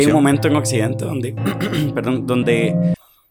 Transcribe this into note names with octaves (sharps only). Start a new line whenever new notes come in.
A2 C3
A1 A#2 C4 C#4 E7
D#3 F3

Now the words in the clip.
Es que hay un momento en Occidente donde, perdón, donde,